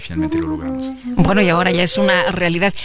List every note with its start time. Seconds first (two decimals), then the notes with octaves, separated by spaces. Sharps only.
0.16 D#4
0.30 E4
0.45 D#4
0.60 C4
1.03 B3
1.18 C4
1.33 B4
1.92 C5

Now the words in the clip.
finalmente lo logramos. Bueno, y ahora ya es una realidad.